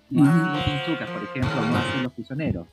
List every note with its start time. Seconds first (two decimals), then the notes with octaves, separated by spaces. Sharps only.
0.24 F#3
0.53 F3 A#3
1.07 F3
1.42 D#2 A2
1.72 A#2 F3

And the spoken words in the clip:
No así Pinchucas, por ejemplo, no Claro. así Los Prisioneros.